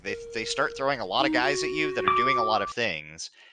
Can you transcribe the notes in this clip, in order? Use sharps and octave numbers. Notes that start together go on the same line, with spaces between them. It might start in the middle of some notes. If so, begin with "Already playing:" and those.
A#4
D#4
F#4
D6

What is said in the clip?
They they start throwing a lot of guys at you that are doing a lot of things,